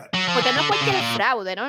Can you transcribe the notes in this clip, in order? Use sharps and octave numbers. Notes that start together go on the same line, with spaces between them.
F#3
F3
E3
D3
D3
C#3
C3
A#2